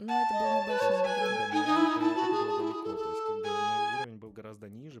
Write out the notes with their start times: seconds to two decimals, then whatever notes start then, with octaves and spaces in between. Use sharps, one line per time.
0.08 F#5 A5
0.33 D#5
0.44 C#5
0.69 B4
0.80 C#5
0.92 C#5
1.04 B4 G#5
1.20 A4
1.52 D#4 G#5
1.65 D#4
1.76 E4
1.88 D#4
2.00 E4 A5
2.16 F#4
2.32 G#4
2.48 G#4
2.60 E4
2.72 G#4
2.84 A4
2.97 A4
3.44 G#4 G#5